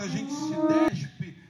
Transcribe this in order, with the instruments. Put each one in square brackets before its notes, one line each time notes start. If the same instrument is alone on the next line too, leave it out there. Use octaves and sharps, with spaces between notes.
[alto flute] C4
C#4
D4
D#4
[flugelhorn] D#4 [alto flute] E4